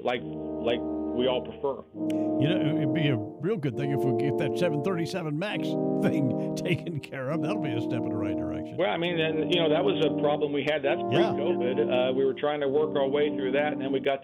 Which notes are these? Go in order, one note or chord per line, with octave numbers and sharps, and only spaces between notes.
D#2 D#3 A3 D#4
A2 F3 A#3 D#4
A#2 A3 D4 F4
C3 D#3 G3 C4 D#4
A#2 F3 A#3 D#4
G2 D#3 A#3 D4
A#2 G3 D4 F4
D2 C3 G3 D4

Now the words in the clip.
like like we all prefer. You know, it'd be a real good thing if we get that 737 Max thing taken care of. That'll be a step in the right direction. Well, I mean, and you know that was a problem we had. That's pre-COVID. Yeah. Uh, we were trying to work our way through that, and then we got